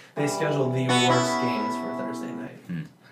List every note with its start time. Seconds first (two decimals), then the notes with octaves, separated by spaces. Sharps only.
0.17 E3 G3
0.89 B3 F#4 A4
1.09 B3 C#4 E4